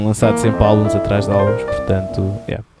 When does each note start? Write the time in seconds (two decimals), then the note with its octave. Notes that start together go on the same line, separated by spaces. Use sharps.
0.22 E3 A#3
0.43 C4
0.53 F2
0.64 D4
0.85 F2 E4
1.16 C3 D4
1.31 D5
1.39 C5
1.47 C2 A#4
1.68 D5
1.78 C2
1.88 E5
2.09 A#2